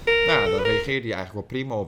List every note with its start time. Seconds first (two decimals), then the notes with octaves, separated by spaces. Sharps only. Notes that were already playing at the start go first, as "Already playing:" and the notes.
0.07 A#4
0.46 A4
0.58 B4
0.65 A#4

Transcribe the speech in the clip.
nou, ja, daar reageerde hij eigenlijk wel prima op.